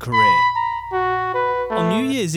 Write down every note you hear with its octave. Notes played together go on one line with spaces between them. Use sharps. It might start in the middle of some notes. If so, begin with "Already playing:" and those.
B5
A#5
F#4
B4
A3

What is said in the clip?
career. On New Year's